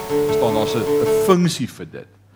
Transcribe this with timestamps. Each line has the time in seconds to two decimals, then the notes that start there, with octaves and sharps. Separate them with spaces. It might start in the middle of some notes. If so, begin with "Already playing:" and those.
Already playing: F#3 A3
0.10 D3
0.29 A3
0.49 D3
0.67 F#3
0.86 D3
1.06 A3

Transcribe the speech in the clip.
Verstaan, daar's 'n 'n funksie vir dit.